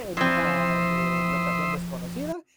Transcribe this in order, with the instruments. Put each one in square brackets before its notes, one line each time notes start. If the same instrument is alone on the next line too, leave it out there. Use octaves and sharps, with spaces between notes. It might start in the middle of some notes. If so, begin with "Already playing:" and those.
[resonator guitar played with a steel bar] E3 C4 [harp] F3 [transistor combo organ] E5 C6 D#6